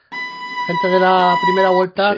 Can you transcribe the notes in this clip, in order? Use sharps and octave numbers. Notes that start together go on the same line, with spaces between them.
B5
B5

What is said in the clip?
gente de la primera vuelta.